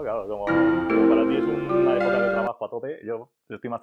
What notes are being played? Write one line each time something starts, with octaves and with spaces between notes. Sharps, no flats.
F2 E4 F6 A#6
A3 C4 E4 G4 A#4
F4
G3 F4
F5